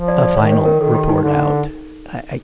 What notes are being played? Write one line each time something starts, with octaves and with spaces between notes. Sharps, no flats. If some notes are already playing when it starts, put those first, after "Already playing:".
Already playing: F3
D5
D5
D#3 C#5
C#5
A#4
D#3 A4
G4
D#4
D3